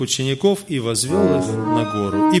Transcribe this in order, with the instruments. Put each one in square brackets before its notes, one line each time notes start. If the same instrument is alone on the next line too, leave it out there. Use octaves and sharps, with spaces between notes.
[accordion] F#2
A2
D#4
D#6
D#4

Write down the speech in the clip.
учеников и возвел их на гору, и